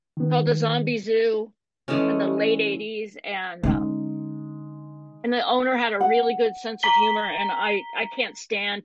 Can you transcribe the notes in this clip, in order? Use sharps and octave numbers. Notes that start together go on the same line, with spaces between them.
D#3 B3
E3 G#3 A3 C#4
D3 G#3 C#4 D#4
F#5
A#5 B6 G7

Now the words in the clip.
called the Zombie Zoo in the late 80s and um and the owner had a really good sense of humor and I I can't stand